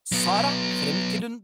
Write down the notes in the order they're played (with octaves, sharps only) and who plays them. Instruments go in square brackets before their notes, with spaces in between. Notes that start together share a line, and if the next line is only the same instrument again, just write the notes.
[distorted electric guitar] F#3 B3